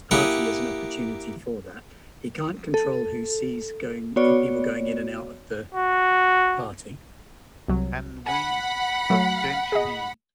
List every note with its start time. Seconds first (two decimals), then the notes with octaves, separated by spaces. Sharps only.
0.11 A#3 E4 G4 F#5 G#5 D#6
2.74 A4
4.16 B3 F#4 C#5 D5
5.74 F#4
7.68 C2 F#3
8.26 F#5 G#5 B5
9.10 F#3 A3
9.72 G#4 D#5